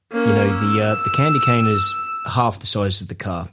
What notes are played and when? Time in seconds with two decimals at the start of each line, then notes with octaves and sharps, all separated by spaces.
0.12 A#3 C#4
0.51 E6